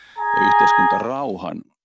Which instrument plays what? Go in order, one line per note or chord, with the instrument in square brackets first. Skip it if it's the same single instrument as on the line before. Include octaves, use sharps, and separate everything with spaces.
[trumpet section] G#4 G#5 A#5